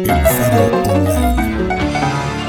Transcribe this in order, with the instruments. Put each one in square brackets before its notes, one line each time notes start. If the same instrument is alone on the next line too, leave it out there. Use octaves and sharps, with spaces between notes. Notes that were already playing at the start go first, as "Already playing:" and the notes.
Already playing: [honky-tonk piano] F#3
C#2 F5
E5
B2
D#5
A#3
C#5
F#3 C5
C#5
D4
D#5
B3
F5
A2 F#5
F#3
F#5
D4
F#5
C#3 G5